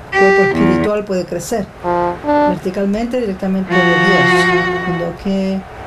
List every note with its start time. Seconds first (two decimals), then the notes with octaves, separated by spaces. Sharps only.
0.13 G4
0.55 E2
1.85 F3
2.25 D4
3.68 F3 F#4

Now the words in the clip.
cuerpo espiritual puede crecer. Verticalmente, directamente de Dios. Cuando que